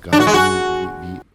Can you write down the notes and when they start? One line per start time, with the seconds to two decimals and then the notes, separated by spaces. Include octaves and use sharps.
0.13 D4
0.20 F#4
0.27 G#3
0.34 F#4